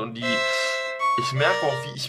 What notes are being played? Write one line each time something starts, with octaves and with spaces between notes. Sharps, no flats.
C5 E5
C#6
A#4 D5